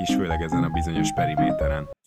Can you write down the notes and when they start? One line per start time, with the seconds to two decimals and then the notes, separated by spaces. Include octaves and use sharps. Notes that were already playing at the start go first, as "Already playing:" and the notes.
Already playing: F5
0.09 G3 C4 D#4
0.31 D#2 G#5
0.52 C#3 F3 C4 G#5
0.74 D#2 G5
0.96 D#3 G#3 D#4
1.17 C3 F5
1.37 D#3 G3 C4 D#4 F5
1.50 D#5
1.61 C#2 C#5